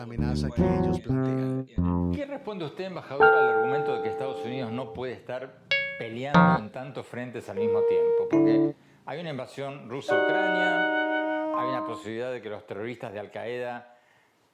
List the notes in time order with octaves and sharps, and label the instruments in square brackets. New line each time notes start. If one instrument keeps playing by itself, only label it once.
[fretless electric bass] D2
G#1 E2 F3 F#3
C3
F2
[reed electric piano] A4 G5 F6
[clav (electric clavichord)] C#5
[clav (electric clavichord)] D#2 D#3 [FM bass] F3
[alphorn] A#4
[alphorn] D3 [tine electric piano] E4
[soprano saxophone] D#4 [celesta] F#4 G4 D5 [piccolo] F#5
[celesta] C6